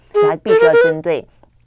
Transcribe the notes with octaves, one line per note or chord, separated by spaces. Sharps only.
G#4
A4
A#4
A#4
B4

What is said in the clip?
所以他必须要针对。